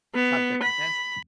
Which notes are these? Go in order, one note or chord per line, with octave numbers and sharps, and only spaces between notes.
B3
B5